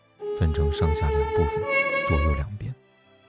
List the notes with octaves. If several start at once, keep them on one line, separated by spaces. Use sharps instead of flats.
G#4
A4
C#5
C#5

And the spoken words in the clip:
分成上下两部分，左右两边。